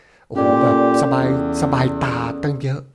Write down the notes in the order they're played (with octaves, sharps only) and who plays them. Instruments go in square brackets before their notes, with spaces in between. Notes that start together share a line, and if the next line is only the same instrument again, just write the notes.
[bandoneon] A#2 G4 [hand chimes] C#4 A4 D5
[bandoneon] E2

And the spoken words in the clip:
โอ้โหแบบสบายสบายตาตั้งเยอะ